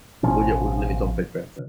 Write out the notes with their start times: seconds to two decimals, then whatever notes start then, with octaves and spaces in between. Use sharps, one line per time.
0.23 A1 B2 F3 C#4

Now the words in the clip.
bude už limitom 5%.